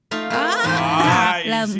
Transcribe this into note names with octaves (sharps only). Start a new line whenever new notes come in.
A3 D#4 F4 F5
A3 C4 A#4
E2 G#2 D#4 F4
E4
G#2 F3 B4 C5